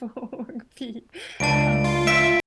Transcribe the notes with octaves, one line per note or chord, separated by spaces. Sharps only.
C#2 D4 A5 D7
F4
E5 B6 D7